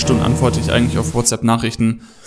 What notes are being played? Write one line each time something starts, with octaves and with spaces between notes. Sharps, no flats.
E2 B2 D#3